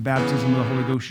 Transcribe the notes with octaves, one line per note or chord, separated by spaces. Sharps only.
C#3 E3 B3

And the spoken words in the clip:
baptism of the Holy Ghost,